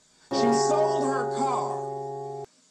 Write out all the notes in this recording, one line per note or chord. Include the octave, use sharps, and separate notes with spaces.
C#3 F#4 G4